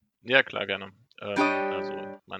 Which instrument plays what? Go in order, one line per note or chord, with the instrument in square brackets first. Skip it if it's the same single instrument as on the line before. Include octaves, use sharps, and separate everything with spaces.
[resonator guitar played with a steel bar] G3 D4 G4 C#5 D#5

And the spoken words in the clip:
Ja, klar, gerne. Ähm, also, mein